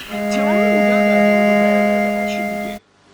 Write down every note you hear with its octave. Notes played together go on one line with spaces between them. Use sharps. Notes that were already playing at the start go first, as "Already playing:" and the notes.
G#3 F5